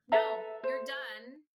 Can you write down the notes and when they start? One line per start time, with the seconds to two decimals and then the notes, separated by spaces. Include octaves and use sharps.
0.12 A4 B4 E5 A#5
0.64 C5